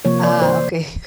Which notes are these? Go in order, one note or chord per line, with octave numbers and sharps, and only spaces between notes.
C3 F3 A#3 C#5
D5
C5